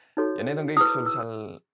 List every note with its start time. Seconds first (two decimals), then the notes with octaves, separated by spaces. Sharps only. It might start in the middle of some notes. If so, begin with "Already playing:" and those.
0.17 D#4 F#4 A4 C#5
0.77 E4 G#4 B4 D#6
1.06 E6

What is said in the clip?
ja need on kõik sul seal